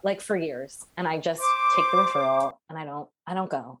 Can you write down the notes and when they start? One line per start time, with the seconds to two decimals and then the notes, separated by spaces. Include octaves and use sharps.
1.38 C5 D6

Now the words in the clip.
Like for years, and I just take the referral, and I don't, I don't go.